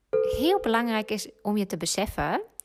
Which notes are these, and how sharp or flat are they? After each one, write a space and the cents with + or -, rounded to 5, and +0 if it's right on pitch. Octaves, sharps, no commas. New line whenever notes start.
A4 +0 C5 -45